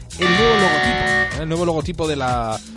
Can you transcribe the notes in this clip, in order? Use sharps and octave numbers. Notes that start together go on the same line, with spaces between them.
F#4 D5